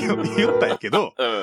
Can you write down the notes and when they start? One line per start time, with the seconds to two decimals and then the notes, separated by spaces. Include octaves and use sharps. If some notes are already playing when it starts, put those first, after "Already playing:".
Already playing: A2 F#3 A3 A#4
0.35 A#4
0.44 B4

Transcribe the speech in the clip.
言ったんやけど、うん。